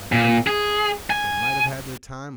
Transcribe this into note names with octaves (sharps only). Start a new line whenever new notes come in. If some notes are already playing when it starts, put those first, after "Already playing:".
A#2
G#4
G#5